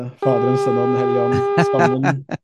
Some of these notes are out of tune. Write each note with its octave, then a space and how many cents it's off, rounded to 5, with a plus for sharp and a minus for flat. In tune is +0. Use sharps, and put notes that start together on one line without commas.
G4 +40